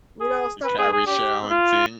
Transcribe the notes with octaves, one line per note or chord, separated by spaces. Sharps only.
G#4
B4
G#4
G#4
G4
F4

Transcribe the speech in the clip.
You know, stuff the carry like this. shell and thing.